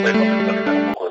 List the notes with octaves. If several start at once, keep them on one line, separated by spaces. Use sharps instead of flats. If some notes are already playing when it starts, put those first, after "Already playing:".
Already playing: G3
A3
G3
D4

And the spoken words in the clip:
puede contextualizar un poco